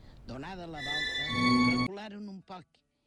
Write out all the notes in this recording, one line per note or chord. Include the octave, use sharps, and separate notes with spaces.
A6 B6
A#1 B2 C#6 C#7